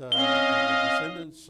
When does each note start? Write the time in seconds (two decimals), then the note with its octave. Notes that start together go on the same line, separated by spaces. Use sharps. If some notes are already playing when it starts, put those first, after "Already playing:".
0.12 C4 C#4 D#5 F5 G7